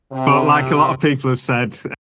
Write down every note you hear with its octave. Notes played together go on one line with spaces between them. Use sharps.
C3